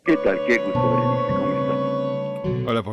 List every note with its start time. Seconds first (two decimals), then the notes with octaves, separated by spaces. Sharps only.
0.06 D2 B4 C#5 D6
0.75 B2 D3 A#3 C5 A5 C#6
1.29 C#3 G3 C4
2.44 B2 D3 F#3 F#4